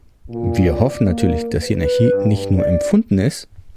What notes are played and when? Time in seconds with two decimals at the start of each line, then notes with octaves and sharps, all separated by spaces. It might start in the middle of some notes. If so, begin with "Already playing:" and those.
0.29 A#2
0.67 D5
1.05 A#3
1.63 B4
2.12 G2
2.58 D5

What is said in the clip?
Wir hoffen natürlich, dass die Anarchie nicht nur empfunden ist,